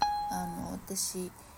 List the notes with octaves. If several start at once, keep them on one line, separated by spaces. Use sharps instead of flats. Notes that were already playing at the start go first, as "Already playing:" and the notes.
G#5